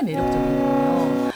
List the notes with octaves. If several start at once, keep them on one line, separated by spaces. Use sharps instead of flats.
B2 C#4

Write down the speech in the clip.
아. 매력적인 거예요.